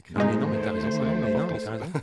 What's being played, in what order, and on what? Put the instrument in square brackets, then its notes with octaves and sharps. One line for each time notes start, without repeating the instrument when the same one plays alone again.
[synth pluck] G#2 G#3 D#4 [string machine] A3 C5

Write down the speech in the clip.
Non mais non mais t'as raison. Non, mais non, mais t'as raison.